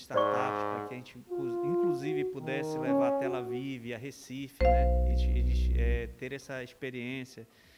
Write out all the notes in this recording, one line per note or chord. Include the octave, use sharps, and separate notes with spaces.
G#2 C5 D5 C#6
F4
F#4
D#3
C#4
F#4
B1 C5 F5